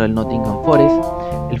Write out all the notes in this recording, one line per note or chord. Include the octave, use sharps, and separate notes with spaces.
C3
E4
F3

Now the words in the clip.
al Nottingham Forest, el